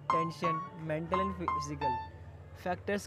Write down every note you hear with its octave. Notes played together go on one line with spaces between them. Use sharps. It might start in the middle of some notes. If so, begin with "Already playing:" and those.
C6
C#6
C6
C6
A5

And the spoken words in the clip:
tension, mental and physical. Factors